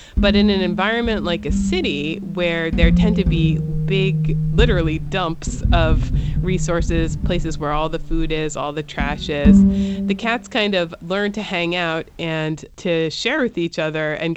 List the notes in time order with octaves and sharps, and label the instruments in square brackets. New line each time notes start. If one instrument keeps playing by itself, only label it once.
[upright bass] G#3
G#3
G3
F#3
F3
D#3
D3
C3
A#2
B2
C3
D3
D#3
D3
C#3
D3
D3
F#3
G3